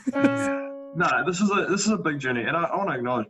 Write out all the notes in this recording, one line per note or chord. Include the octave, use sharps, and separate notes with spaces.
C#4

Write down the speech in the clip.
yeah. No, this is a this is a big journey, and I, I want to acknowledge,